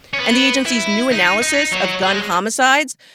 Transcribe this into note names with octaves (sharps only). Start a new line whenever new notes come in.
C#4
B3
E4
D#4
D#4
F#3
G#3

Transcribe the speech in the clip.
And the agency's new analysis of gun homicides